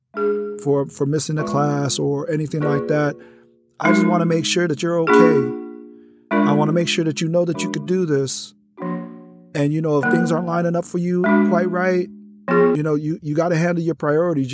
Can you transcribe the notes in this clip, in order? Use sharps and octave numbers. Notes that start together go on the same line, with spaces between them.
G#3 D4 G#4
G#3 B3 F4 B4 D5
A#3 F4 G#4 B4 D5
G#3 D#4 A#4
A#3 D4 F4 G#4
G#3 D4 F4 A#4 D5
F3 G#3 D4 F#4 A#4
F3 A#3 D4 F#4
D#3 F#3 A#3 D#4 A#4
G#3 D4 F#4
F3 B3 F4 G#4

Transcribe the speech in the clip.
for for missing a class or anything like that. I just want to make sure that you're okay. I want to make sure that you know that you could do this And you know, if things aren't lining up for you quite right, you know, you you got to handle your priorities.